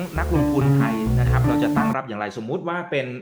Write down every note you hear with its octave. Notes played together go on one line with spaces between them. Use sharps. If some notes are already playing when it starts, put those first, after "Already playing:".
D2
D3
C#3
A3
B1
B1
D3
A3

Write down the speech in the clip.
นักลงทุนไทยนะครับ เราจะตั้งรับอย่างไรสมมุติว่าเป็น